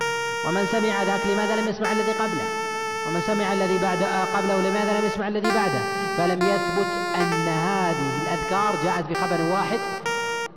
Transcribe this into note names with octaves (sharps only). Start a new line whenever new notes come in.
A#4
A4
F4
G4
F4
G4
A4
G4
A#4